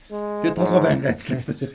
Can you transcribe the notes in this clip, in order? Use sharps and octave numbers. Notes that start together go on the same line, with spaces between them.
G#3
G#2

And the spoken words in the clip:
Тэгээ толгой байнга ажиллана шүү дээ.